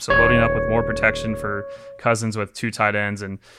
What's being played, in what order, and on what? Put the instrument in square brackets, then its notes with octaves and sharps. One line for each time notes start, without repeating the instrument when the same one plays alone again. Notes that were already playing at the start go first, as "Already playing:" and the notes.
[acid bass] D#1 [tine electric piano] C#5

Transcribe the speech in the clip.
So loading up with more protection for Cousins with two tight ends and